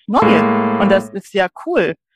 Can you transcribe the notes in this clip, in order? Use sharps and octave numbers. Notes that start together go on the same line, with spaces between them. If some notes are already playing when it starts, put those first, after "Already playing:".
A2 G#3 A#3